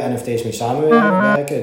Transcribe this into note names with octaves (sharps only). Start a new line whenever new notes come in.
A#3
G#3
F#3
G#3